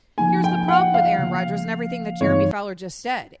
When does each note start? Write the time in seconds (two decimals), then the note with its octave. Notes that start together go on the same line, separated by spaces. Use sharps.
0.18 C#3 F3 A#3 D#4 G#5
0.44 G5
0.68 F#5
0.94 F5
1.19 C#3 F3 A#3
2.20 G2 E3 G3 C4 D#4 C#5